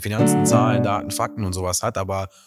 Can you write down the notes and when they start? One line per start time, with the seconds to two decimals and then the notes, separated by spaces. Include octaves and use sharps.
0.19 D3 F#3 A3
0.51 B2 D4